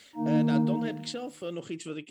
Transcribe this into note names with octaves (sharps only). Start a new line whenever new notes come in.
D#3 A#3 D#4